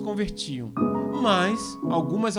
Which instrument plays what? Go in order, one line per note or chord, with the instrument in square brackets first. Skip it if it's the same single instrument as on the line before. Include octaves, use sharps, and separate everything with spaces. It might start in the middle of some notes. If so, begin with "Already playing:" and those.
Already playing: [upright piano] C#3 G#3 B3
F#2 C#3 G#3 B3 D#6
A#5
B5
B5
C#6
C#3 E3 B3